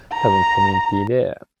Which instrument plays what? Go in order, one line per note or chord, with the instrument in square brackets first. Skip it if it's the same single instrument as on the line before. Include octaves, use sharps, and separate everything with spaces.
[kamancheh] A#5